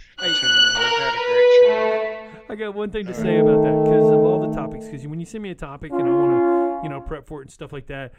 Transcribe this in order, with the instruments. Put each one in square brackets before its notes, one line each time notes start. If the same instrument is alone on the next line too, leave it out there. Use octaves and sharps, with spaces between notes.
[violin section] F#6
A#4
B4
A3
[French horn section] D#3 A3
[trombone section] C#4 F4